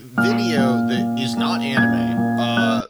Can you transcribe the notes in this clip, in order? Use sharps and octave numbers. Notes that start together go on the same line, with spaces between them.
A#2 F6
A#2
A#2
A#3
A#2 G#6
A#2
A#3 F#6